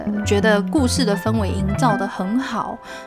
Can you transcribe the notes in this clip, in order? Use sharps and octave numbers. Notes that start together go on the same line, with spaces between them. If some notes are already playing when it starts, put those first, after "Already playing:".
G#3
F#2
F#3
F2
F3
A2
F2
D2
D#3
B3